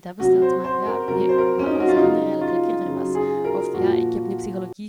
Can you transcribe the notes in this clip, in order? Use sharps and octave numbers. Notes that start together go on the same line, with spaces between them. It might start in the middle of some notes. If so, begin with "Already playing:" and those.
C3 F#3 F#4
C5
C5
A#4
C3 F#3 A#4
C5
A#4
C#4
D#4
F#4
F4
C#3 F#3 D#4
F4
C#3 F#3
G#4
A#4
A#2 F3 F#4